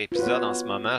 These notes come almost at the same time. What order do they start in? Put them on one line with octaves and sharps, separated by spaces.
F4 B4 F#4 C#5 B3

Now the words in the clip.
épisode en ce moment.